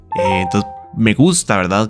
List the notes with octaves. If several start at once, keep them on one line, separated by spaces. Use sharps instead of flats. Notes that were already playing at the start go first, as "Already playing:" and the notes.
A5
C5
A#5
G5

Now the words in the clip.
Eh, entonces, me gusta, ¿verdad?